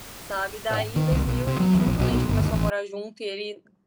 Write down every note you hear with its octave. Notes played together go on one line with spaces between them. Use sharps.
D#3
C2
B1
C3
F#3
E2
A#1
B1
B1
G1
D#2
A1